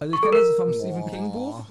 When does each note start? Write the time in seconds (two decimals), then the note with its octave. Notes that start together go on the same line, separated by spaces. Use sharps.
0.13 C#6
0.23 A4
0.33 A#4